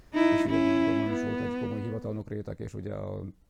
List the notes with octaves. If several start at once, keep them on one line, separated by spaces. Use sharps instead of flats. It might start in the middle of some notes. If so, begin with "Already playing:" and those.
D#4 E4
C#4 E4
B3